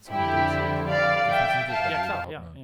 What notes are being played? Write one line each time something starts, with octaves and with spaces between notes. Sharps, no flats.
F2 D3 G3 E4 G4
D5 F5
E5 G5
F5 A5